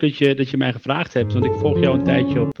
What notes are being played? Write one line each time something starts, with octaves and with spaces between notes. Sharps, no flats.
G#2
A4
F#2
F3
C#4
C#4
D3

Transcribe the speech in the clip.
dat je, dat je mij gevraagd hebt. Want ik volg jou een tijdje op...